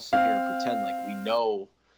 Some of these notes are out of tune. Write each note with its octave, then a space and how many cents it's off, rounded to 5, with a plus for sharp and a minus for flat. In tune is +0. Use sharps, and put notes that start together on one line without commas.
C4 +0 F5 +0